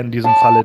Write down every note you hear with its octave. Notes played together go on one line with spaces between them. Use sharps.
A5